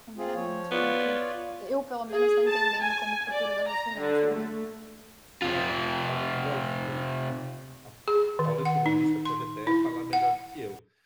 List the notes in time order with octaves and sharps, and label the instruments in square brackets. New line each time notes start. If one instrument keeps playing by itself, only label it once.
[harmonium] C4 F4 G#4
F3 C#5
[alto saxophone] B3 [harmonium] F4 C#5 D5
[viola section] G#4
A5
G#5
D5
A#5
D3
A3
[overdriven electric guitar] C3 F4
[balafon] G#4
D#3
F#5
D#4
C6
E4
F#5